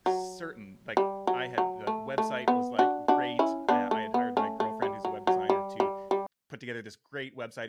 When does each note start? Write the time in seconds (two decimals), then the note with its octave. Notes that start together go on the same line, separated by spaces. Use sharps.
0.06 F#3
0.97 G3
1.27 F#3
1.58 F#3
1.87 A3
2.18 A3
2.48 B3
2.79 D4 F#4
3.08 D4 F#4
3.39 C#4 E4
3.69 B3 D4
3.91 A3
4.14 B3
4.37 A3 C#4
4.60 A3
4.82 G3
5.05 F#3
5.27 F#3
5.50 G3
5.80 G3
6.11 G3